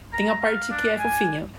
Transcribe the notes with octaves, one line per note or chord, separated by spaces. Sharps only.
A#5
F5
D4
G#5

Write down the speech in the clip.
Tem a parte que é fofinha.